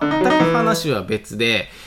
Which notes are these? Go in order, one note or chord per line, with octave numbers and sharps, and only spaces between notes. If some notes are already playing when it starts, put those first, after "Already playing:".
D3
D#4
F#3
D#4
E3